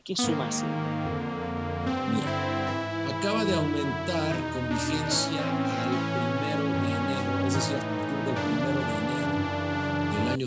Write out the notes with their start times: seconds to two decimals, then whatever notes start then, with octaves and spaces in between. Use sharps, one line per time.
0.19 B3
0.24 G#2 D#3 A#3
1.05 F2 D3
1.86 G2 D3 C4
2.27 E4
2.67 G#2 E3 E4
3.49 F#2 D3
4.30 E2 B2 D#4
4.70 D4
5.11 A2 E3 C#4
5.39 C4
5.65 C4
5.92 A2 E3 C#4
6.74 G2 D#3
7.54 A2 E3 D#4
8.36 F#2 C#3 E3 D4